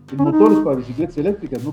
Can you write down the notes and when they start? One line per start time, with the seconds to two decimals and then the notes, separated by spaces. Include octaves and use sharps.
0.19 C#4
0.25 E4
0.31 D#4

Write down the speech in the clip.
motores para bicicletas eléctricas, ¿no?